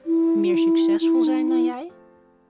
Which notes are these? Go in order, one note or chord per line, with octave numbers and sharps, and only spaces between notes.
E4
F4
E4
E4
D#4
E4